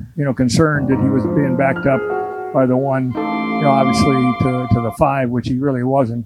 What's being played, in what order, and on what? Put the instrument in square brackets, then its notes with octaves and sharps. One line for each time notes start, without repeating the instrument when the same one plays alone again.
[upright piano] G#1
G#2
F3
F6
G#4
F#4
[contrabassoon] A1 [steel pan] D#4 A4 [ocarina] F5 [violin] C6 D6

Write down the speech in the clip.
you know concerned that he was being backed up by the one you know obviously to to the five, which he really wasn't.